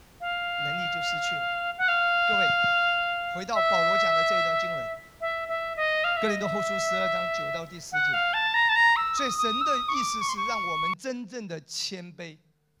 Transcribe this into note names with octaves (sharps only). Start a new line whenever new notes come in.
F5
F#5
F5
E5
E5
E5
D#5
F5
E5
D#5
E5
F#5
F5
A5
A#5
A5
A#5
E6
D#6
D#6
E6
D#6
C#6
D6
C#6
C6
C#6